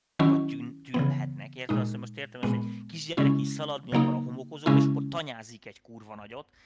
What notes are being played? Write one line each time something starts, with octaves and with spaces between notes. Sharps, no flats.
D#3 F#3 C#4 E4
C#3 E3 B3
A#2 G#3 D#4
A#2 G#3 B3
C#3 G#3 C#4 E4
C#3 F#3 A#3 D#4
C#3 G#3 C#4 E4